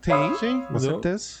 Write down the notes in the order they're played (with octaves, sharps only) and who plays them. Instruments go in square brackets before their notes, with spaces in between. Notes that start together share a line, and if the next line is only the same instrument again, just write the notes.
[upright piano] C#5 F5 B5 C6 D#6 E6